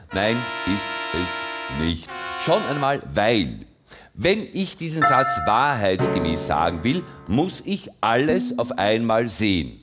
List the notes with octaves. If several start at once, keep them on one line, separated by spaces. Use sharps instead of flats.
D4 E4 F4 A#4
C4 F4 F#4
F5 E6 A6
C#2 F#3 A3
B3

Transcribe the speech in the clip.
Nein, ist es nicht. Schon einmal, weil wenn ich diesen Satz wahrheitsgemäß sagen will, muss ich alles auf einmal sehen.